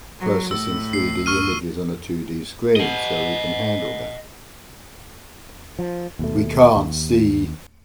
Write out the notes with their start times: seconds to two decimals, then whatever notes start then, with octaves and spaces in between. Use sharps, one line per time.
0.19 F#3
0.51 A2 E6
0.93 C7
1.26 C#6 F6 D#7
2.76 D#5 F#5
5.79 F3
6.19 D#2 B2 A3
6.76 D#2